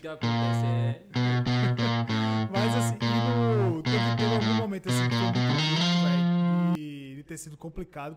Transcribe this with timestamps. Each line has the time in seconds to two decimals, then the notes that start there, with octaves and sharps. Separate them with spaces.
0.23 A#2
1.16 B2
1.47 B2
1.79 A#2
2.09 A2
2.56 A#2
3.02 A#2
3.86 B2
3.96 A#2
4.19 A#2
4.41 A2
4.89 B2
5.11 A#2
5.35 B2
5.50 D3
5.58 D#3
5.76 E3
5.81 F3